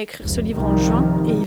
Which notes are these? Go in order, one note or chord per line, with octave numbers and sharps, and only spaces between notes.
F1 C#2
C2 G2 C3 D#3 F3 G3